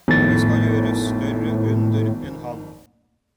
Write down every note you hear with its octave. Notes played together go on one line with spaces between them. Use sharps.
G#1 F2 A2 B3 A6